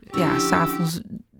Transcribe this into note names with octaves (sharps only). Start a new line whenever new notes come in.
D3 F3 C#4 E4 G4 E6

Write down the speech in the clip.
Ja, s'avonds